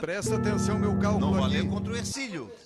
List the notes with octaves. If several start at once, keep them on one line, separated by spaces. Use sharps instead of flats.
E2 G2 B2 A#3 A4